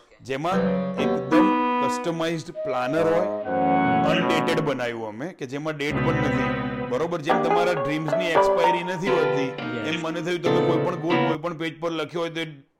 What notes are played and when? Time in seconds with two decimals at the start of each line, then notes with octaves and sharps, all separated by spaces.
0.52 C2 E3 F#3 B4
0.65 C#3
0.97 D#2 B2 C#4
1.32 B3 D#4
2.55 D#5
2.97 G#2
3.46 F#2 E3 A3 C#4 C5 F#5
3.90 C#5
4.21 B2
5.90 C#2 B2 B3 C4 B4
7.29 A#3 D4 G4
7.50 G#4
7.77 C#5
8.08 D4 E5
8.35 G3 D5 B5
8.64 A#5
9.06 D3 F3 F4 G4 A4 B4
9.58 A#3 D#4
10.46 A#2 C#3 F3 B3 D#4 A4
11.10 C#3 A#3 B3 E4 A#5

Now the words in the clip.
જેમાં એકદમ કસ્ટમાઇઝડ પ્લાનર હોય અનડેટેડ બનાવ્યું અમે કે જેમાં ડેટ પણ નથી. બરોબર? જેમ તમારા ડ્રીમ્સની એક્સપાયરી નથી હોતી એમ મને થયું તમે કોઈ પણ ગોલ કોઈ પણ પેજ પર લખ્યો હોય તો